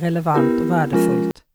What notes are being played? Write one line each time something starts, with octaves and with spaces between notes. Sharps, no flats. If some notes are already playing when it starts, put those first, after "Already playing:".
B3 E4 G4 A#4
F3 G#3 C#4 F4 A#4